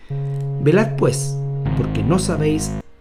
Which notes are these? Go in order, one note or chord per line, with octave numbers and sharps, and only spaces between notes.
C#3
G#1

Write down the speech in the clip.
Velad pues, porque no sabéis